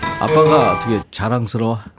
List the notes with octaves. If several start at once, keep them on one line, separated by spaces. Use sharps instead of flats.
E4
D#3
E3
G4